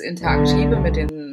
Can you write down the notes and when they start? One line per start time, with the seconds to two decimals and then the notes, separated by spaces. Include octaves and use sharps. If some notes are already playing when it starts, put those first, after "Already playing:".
0.22 B1 D3
0.74 C2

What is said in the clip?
Interaktive mit den,